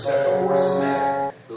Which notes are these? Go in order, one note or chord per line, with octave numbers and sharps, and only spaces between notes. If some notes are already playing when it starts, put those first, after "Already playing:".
C#3
F#3
C#3
C#4
C#3